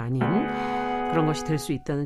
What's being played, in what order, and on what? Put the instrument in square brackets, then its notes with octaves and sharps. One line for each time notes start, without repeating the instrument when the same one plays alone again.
[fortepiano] D2 [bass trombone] B3 [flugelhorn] G#4 [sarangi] F#5